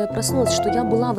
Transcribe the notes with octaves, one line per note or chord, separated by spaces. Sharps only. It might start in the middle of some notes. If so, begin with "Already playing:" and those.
Already playing: E5
C3
F2
F2 E5
F5
E3 F#5
C3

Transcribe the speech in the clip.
я проснулась, что я была в